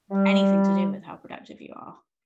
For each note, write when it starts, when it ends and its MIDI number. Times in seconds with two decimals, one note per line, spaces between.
0.11 0.92 55